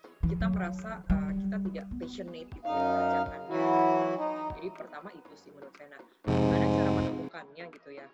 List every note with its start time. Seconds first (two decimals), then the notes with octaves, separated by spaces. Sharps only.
0.23 E3
0.40 F#3
1.10 G3
1.91 B3
2.65 F#2 D#4 F5
3.48 E3 F#3 E4 F#4
4.17 D#4
6.28 F2 G#2 C3